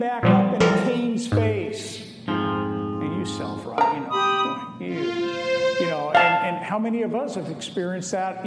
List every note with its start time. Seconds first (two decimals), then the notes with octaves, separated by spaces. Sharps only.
0.23 A#2 F3 G3
0.60 E3 F3 G3 A4 A#4
1.32 G#2
2.28 F2 G#2 F3
3.78 A#4 A#5
4.11 G4 B5 D#6
4.86 F4
5.19 C5
6.15 F5 A5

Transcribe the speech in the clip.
back up in Cain's face. And you self right, you know, you you know, and, and how many of us have experienced that